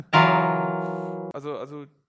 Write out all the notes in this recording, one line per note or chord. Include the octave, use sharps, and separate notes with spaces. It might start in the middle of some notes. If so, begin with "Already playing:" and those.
E3 F#3 F4 A#4 A5